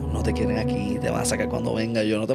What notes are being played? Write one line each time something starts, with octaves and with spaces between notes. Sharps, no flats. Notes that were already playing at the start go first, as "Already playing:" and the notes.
Already playing: D#2 C#3 B3
D#2 C#3
B3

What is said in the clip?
no te quieren aquí, te van a sacar cuando venga. Yo, no te